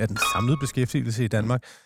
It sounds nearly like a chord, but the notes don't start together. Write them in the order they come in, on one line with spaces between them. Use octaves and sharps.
F6 F#6 D#6 C#6